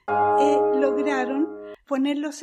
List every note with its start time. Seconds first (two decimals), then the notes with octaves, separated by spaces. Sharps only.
0.08 G#2 F5 G#5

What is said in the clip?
eh, lograron ponerlos